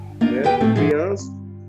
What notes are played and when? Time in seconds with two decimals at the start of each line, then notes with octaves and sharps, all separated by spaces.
0.21 A#3 D4 D#4 F4
0.44 D#2 G4 G#4 B4 G5
0.61 A2 A3 C4
0.75 G#2 E3 G#3 G#4